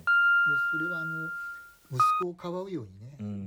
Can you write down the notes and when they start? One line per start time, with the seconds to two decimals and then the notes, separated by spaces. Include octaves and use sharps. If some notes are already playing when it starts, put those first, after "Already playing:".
0.07 F6
2.00 D#6